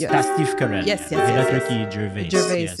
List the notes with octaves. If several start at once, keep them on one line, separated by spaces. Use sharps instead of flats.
D#4 F#4 G4 C#5
D4
F#4 G4 A4 D#5
A#4 E5
F#4 G#4 D#5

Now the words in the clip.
Yes. بتاع ستيف كاريل Yes, يعني. yes, هيدا yes, yes. تركي جيرفيس. Gervais, yes.